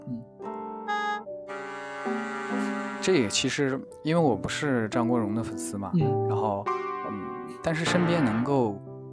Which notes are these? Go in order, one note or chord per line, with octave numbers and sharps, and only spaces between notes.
A3 A#4 C5
G#4 G#5
C#3 G3
A3 B3 G4
G#3 C4 B4
E4
A2 G4
F#4 G4 C6 D6
A#1 A#2 D3 F3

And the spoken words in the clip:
嗯，这也其实因为我不是张国荣的粉丝嘛，嗯，然后嗯，但是身边能够。